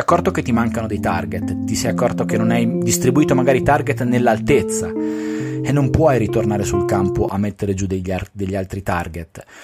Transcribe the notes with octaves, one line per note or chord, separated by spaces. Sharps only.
F2
A3
G2
C4
F3
F3
F4
F4
A#2
A3
A4
D#4
C3
C3
F4
F4